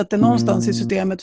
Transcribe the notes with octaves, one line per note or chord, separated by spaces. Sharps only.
A#2